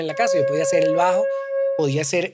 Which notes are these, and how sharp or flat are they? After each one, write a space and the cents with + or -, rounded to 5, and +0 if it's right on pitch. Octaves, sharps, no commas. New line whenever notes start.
C#5 -25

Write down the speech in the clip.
en la casa, yo podía hacer el bajo, podía hacer